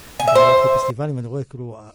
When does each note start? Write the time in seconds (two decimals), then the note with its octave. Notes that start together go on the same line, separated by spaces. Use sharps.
0.20 G#5
0.28 E5
0.35 C5